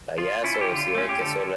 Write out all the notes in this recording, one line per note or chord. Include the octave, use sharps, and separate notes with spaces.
F3 F4
C#4 E4
A4
G4
D3 F4
A3 C#4
G4
D3 A4